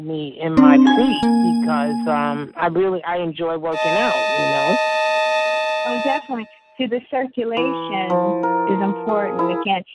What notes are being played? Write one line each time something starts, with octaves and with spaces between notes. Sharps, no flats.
C4 D4
G#5
A#3
D#5 A5
E3
F3
A#4
G#4
E4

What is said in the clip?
me in my feet because um I really I enjoy working out, you know. Oh, definitely. See, the circulation is important. Again,